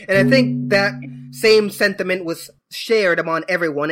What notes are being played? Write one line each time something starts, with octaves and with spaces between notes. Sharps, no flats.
C#3 B3 G#4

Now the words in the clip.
And I think that same sentiment was shared among everyone.